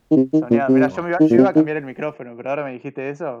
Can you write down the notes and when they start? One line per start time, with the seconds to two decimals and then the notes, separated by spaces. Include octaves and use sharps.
0.11 D#3
0.16 C3
0.33 D#3
0.51 A#2
0.68 C3
1.20 D#3
1.30 A#2
1.38 C3
1.55 D#3